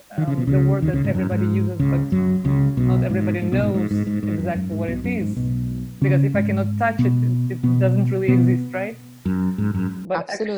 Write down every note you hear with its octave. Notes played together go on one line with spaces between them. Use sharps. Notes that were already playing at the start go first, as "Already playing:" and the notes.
D#3
C#3
B2
C#2 C#3
D#2 D#3
C#2 C#3
G#2
F#2
G#2
C#2 C#3
F#2 F#3
C#2 C#3
B1 B2
G#2
G#2
B1 B2
G#2
G#2
G#2
G#2
G#2
F#2
F#2
G#2
B1 B2
F#2
G#2
B1 B2
C#3 C#4
G#2 G#3
B2 B3
B2 B3
B2 B3
F#2
G#2
F#2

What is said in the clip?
um, the word that everybody uses but not everybody knows exactly what it is because if i cannot touch it it, it doesn't really exist right but Absolutely.